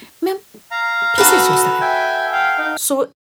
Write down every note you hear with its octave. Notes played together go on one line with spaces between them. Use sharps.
F5 A#5
F#4 A4 B4
E5 G5 G#5
F5 G5
D#4